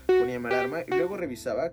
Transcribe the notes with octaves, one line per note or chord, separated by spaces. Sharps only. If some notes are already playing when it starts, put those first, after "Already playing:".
F#4
G4
F#4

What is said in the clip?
Ponía mi alarma y luego revisaba